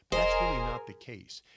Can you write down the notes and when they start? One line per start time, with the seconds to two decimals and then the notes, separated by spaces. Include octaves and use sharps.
0.12 E1 G#4 A#4 C5 D#5 G#5